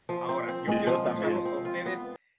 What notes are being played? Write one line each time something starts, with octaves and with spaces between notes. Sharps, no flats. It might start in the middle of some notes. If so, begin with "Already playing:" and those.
F3
C4
C4
G#3
F3
F3
F3
C4
F4
B3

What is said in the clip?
Ahora, yo, quiero escucharlos a ustedes,